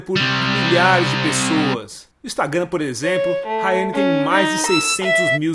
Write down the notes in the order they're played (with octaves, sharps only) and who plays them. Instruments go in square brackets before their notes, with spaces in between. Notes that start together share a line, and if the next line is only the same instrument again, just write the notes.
[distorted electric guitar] C3 G3
[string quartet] C#5
A3
C#4
D#4
E6
E5